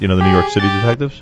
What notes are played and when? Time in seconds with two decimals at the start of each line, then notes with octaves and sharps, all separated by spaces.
0.21 G4 G#4
0.60 G4 A6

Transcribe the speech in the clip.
You know, the New York City detectives.